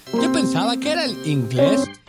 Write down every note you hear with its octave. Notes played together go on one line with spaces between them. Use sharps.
A#3
C4
C#4
C4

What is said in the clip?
Yo pensaba que era el inglés.